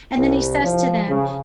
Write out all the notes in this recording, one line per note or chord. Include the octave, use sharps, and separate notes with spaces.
C2
F3
C#3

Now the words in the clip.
And then he says to them,